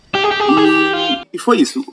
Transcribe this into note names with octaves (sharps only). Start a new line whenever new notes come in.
G4
G#4
G4
G#4
G4
G#4
G4
F4